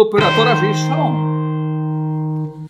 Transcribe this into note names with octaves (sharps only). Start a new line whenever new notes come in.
D#3 C5